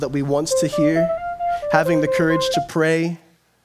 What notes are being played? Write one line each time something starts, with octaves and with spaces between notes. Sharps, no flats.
C5
D5
E5
E5
F5
F5
D5
C5
C5
C5
F5